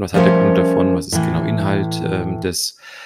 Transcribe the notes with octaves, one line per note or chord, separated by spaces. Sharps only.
F3 G3 A3 C#4 A#4 C5
A2 E3